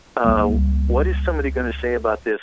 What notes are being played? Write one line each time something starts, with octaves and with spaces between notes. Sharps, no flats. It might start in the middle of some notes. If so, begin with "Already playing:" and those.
C#2 G3 A#3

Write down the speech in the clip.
uh, what is somebody going to say about this?